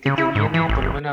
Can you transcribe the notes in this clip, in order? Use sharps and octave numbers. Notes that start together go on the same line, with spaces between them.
C#3
E4
G#2
E3
A1
G1